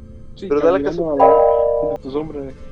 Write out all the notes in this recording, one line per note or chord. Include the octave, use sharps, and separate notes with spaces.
A#4 D5 D#5 F5 G5 B5